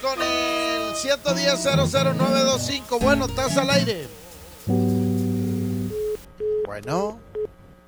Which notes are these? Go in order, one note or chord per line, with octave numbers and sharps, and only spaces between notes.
E4 D#5
F3 D#4 E4 F#4
F2 D#3 G#3 A#3
A2 C#3 E3 A3 D#4
F3 G3 A3 A#3 D4 F#4
G2 B2
E1 E2 A2 A3 C#4 G#4
A#4
D#3 F3 F#3 C#4 E5
A#2 D3 F3 A3 B3
G#2 F#3 B3 G4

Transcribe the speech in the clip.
con el 110 00 925. Bueno, estás al aire. Bueno.